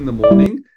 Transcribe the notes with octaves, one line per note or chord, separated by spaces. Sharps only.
D5
G3 E4